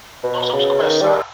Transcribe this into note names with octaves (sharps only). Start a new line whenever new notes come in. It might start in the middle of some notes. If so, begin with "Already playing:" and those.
B2
C#3
D#3
G3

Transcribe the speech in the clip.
nós vamos começar